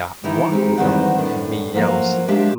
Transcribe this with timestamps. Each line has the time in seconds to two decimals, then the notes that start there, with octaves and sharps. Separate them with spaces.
0.24 D#3 E3 D#4 E4
0.51 G#3 C4 D#4 G4
0.78 E2 G2 D#3 C4 F#5
1.18 F#2 A2 D4
1.74 F3 F#3 A#3
2.28 G#3 D4 G4 E5 F5